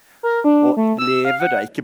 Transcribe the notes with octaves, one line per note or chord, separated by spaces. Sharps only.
A#4
D4
A3
E6
F5
F#5